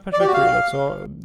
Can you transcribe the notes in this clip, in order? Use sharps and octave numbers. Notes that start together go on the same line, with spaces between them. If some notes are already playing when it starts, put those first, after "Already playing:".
D5
G4
F#4
F5